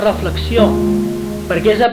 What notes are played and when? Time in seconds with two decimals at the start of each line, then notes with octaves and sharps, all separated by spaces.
0.12 D#2
0.58 C#3 G#3 F4